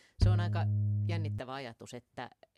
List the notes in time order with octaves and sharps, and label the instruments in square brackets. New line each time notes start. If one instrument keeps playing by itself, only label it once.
[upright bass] G#2